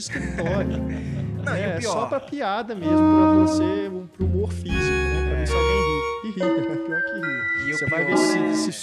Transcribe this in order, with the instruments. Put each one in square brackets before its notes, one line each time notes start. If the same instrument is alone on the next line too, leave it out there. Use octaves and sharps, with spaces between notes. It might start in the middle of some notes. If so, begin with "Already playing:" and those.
[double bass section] C2 C3 D#3 F3 A3 C4
D#2 D#3 F#3 A3 C4
G#2 C#3 E3 F#3
[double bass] F#2 D#4
[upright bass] F2
[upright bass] C#2 D#3 [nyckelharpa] F#4 G#5
[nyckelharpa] A#4 C#6
[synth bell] E4 C#5
[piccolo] G6
[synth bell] F6 [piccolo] B6
[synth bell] A3 D#4 F#4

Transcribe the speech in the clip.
escritório. Não, e o é pior- só pra piada mesmo, pra, pra ser um- pro humor físico, né? Pra É. ver se alguém ri. E ri, né? Pior que ri. E você vai ver é- esses